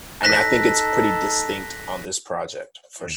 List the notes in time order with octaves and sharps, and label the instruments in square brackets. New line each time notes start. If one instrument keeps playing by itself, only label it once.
[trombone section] D#4 A4 [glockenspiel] F#6 A#6 B6